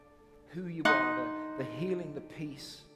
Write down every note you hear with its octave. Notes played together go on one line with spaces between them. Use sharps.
D#4 F#5 C6 D#6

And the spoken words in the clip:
who you are, the, the healing, the peace,